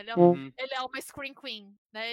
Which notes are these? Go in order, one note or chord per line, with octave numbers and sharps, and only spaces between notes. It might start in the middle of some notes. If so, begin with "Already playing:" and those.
F3